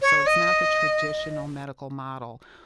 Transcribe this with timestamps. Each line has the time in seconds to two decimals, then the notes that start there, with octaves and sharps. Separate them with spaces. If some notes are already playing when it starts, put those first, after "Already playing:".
0.01 C#5
0.26 D#5